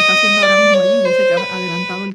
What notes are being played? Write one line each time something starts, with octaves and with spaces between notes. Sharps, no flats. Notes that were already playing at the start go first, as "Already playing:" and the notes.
Already playing: D#5
D5
C#5
C5
B4